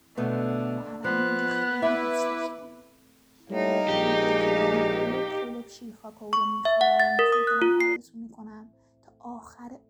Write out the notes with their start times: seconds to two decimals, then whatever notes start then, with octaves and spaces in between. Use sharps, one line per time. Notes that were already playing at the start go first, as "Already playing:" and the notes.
0.17 B2 D3 A3 B3
1.04 F3 B3 F#6
1.82 E4 B4 E5 D6
3.50 A2 G3 A#3 D#4
3.89 A#1 G#3 G4
6.33 C#6
6.65 E5
6.81 F#5
7.00 A6
7.19 A#4
7.32 D#6
7.47 F#6
7.62 F4
7.80 C7